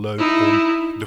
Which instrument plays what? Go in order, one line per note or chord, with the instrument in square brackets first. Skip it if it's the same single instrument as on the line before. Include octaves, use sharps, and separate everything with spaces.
[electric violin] D#4 E4